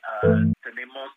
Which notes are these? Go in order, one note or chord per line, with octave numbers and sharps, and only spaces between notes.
G2 E3 A3 A4 B4